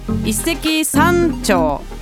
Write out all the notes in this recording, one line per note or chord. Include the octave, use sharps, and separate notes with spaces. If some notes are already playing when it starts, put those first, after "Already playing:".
F#2 C#3 F#3 A3
G1 F2 C#3 F#3 A3 C#4
B3
C4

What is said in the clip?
一石三鳥っ